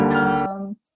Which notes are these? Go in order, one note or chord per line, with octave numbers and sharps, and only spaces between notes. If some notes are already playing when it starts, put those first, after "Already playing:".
Already playing: D#2 D3 G3 A#3
F6